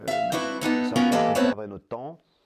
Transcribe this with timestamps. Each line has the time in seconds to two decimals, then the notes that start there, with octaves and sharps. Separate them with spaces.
0.08 E5 F5
0.32 C4 D4 E4 F#4 B4
0.61 B3 D4 D#4 A4
0.96 B3 C#4 F4 F#4 A#4 B4
1.12 E3 G#3 A#3 G4 A4 B4
1.35 A3 B3 C4 F#4 B4 C#5